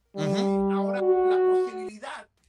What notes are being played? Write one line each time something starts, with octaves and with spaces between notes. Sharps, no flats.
G3
F#4